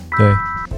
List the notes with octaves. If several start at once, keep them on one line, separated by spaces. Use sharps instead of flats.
B5 E6 G6 B6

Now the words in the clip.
对，